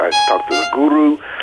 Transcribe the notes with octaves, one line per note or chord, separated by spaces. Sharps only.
G#5
F5